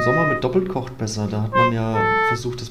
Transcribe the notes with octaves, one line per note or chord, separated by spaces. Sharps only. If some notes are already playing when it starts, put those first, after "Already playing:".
Already playing: D#5
C5
A4